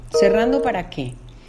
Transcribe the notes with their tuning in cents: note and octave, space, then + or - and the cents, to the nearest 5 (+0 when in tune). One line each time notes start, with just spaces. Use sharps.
A#4 +0 D#5 +15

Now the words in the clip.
¿Cerrando para qué?